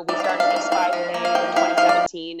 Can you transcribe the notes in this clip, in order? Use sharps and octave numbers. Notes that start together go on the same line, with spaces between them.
E3 D5
F5
D4 E5
F5
E3
F5
E4 F5
F3
A#3
F5
F3 G5
E4 F5
F3 F5
D5